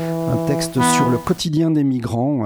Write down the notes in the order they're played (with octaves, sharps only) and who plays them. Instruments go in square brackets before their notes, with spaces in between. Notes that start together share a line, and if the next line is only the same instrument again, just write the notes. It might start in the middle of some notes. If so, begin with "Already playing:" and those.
Already playing: [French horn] E3
[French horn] E3 [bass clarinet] B3